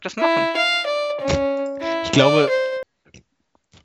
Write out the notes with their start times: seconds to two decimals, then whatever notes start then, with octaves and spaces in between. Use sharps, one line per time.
0.18 E4
0.57 F5
0.86 D5
1.20 C#4
1.81 E4
2.17 D5
2.49 C5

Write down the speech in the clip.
das machen? Ich glaube,